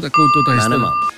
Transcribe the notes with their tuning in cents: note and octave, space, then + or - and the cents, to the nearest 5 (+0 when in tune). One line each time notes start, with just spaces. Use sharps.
D6 +30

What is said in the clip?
takovou, to ta historie? nemám.